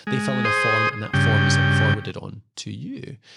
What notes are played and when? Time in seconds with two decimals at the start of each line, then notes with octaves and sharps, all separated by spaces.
0.07 G#3
0.45 G#4 C5 D#6
1.13 G2 C#3 G5